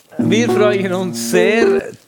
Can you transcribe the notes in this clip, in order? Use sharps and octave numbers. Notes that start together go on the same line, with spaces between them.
A#2 D#4
F#4
A4
G4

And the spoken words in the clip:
wir freuen uns sehr,